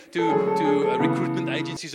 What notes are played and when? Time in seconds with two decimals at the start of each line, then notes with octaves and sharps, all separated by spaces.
0.18 A4
0.28 D3 F#3 A3 C#4 G#4
0.47 A4
0.65 G#4
0.82 A4
0.99 C#3 E3 B3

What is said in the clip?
to, to uh, recruitment agencies